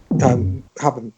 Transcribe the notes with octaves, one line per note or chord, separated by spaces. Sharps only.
D3
G2
B2
F#2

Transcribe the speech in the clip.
um, have